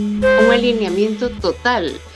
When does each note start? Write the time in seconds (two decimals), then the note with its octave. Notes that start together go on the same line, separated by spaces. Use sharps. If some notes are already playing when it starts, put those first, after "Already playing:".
Already playing: G#3
0.22 C5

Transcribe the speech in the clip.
alineamiento total,